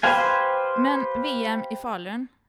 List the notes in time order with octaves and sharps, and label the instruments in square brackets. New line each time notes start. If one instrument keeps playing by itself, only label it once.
[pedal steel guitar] G4 B4 C5 F5 G#5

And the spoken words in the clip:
Men VM i Falun